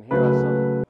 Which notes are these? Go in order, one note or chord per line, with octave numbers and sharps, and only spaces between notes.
C#3 F#3 A3 B4
B4